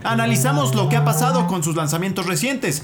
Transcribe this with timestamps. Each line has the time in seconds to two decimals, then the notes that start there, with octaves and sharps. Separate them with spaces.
0.08 C3
0.26 C3
0.43 D3
0.61 C3
0.87 D3
1.14 D#3
1.30 F3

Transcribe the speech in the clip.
Analizamos lo que ha pasado con sus lanzamientos recientes.